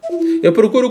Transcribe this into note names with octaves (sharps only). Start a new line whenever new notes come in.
E5
F4
E4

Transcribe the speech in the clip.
Eu procuro